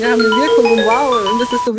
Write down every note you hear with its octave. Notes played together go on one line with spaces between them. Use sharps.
A4
F6
B5
A#4
G#5
C#5
D7
D6
B5
G7
B5